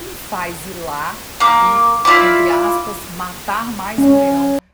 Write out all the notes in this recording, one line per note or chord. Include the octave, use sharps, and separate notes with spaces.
A#3 D6
E4 F4 D5 D6
C#4